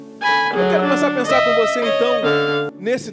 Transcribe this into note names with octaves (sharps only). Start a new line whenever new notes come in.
G#5 B5
F#3 G#4
D4
D#5 E5
C#5 D#5
D3 F5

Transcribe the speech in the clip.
Eu quero começar a pensar com você então nesse